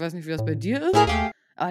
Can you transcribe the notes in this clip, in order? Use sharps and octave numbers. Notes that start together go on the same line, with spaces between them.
A2
A2 A3 E4 G#4 A#4
D#2 A3 G4 G#4 F5